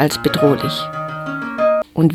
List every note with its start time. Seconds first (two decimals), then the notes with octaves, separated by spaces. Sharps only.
0.10 A#2
0.26 A#2 C#5
0.37 D#5
0.43 A#3 C#5
0.59 D#3
0.76 D#3
0.93 D#3
1.08 D#3
1.26 C#4
1.41 A#3
1.58 A#3 D#5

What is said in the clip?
als bedrohlich. Und